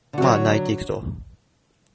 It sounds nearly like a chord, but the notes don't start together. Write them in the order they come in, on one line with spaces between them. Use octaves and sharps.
D3 F#4 F#3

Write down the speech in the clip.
まあ、泣いていくと